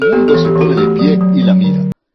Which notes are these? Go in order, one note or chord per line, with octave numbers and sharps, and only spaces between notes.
A4
B3 G4
A4
E3
G4
E3
F#4
A3 G4
F#3
F#3
F#3
D3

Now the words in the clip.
mundo se pone de pie y la mira.